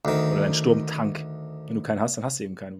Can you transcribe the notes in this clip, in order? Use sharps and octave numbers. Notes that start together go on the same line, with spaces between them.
D2 D#3